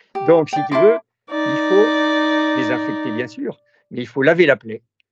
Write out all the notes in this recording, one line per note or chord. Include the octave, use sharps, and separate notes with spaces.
G4
D5 G5
E4 A5 C6 D6
D#4 D5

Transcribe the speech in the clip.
Donc, si tu veux, il faut désinfecter, bien sûr, mais il faut laver la plaie.